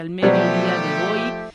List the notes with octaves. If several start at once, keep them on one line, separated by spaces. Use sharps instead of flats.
B2 F3 F#3 A3 G4 C5 D5 F#5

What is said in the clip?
al mediodía de hoy